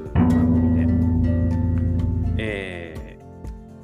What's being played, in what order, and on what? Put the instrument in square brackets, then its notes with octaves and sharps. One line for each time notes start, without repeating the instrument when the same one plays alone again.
[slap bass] A1 F2 A#3 B3